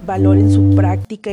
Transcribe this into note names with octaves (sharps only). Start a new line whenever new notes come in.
G2